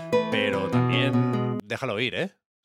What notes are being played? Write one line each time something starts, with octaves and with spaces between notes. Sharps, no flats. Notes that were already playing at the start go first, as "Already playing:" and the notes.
Already playing: E3
A3 B4
C4
E3
B2
C#4
B2
G#3